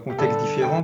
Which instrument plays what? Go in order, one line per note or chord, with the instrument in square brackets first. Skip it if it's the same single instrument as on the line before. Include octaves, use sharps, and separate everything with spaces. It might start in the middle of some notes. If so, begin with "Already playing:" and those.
[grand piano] G4
G2 D3 A4
G5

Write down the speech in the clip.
contexte différent